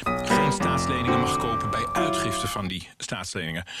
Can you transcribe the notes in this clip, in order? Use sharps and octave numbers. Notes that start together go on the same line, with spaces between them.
B1 D#6 B6 D#7
G3 A#3 B3 B5
F1 F2 D6
D3 C4 F#4
F#3 E4 F4